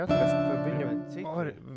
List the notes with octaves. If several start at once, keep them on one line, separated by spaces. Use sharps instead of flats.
C#3 F3 D4 E5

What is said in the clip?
atrast uh, viņa ori,